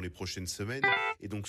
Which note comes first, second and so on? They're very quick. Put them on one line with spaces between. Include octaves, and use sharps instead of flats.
G4 B4 F5 A4